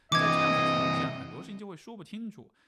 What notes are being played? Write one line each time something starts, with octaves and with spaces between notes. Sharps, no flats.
C3 E3 D#5 D6 G#6